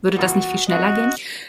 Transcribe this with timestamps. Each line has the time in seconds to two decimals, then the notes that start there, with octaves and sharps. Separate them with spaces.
0.16 E2 A#2 G3 F#4
0.70 F2 F#4 D#5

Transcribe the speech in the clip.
Würde das nicht viel schneller gehen?